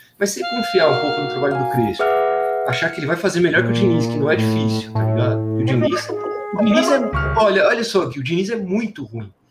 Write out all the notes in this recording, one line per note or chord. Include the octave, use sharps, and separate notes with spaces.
F5
A#3 D#4 F#4
F5 G#5
G#4 B4 E5 F#5 F6
F6 C#7
A#2
A2
A2
G#4
D#1 C#2 C#6 F6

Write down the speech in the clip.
Mas se confiar um pouco no trabalho do Crespo, achar que ele vai fazer melhor que o Diniz, que não é difícil, tá ligado? Porque o Diniz. O Diniz é. Olha, olha só aqui, o Diniz é muito ruim.